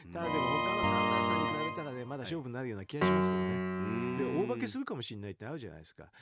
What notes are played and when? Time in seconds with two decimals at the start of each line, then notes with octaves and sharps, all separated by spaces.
0.23 A#2 D#5 B5 C6
0.83 G2 A#3 A#5
3.01 F#2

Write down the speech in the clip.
ただでも他のサンダースさんに比べたらね、まだ勝負になるような気がしますけどね。はい、で、大化けするかもしれないってあるじゃないですか。